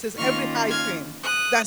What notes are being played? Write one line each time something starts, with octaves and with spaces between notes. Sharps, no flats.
D#3 A#3 C#4 F4 C#6 F6
F6 G#6
D#6 F#6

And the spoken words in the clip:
says, every high thing that